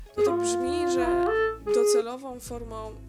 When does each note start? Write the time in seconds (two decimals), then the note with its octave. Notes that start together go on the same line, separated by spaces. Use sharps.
0.18 G#4
0.27 F4
1.02 E4
1.06 F4
1.27 A4
1.67 G#4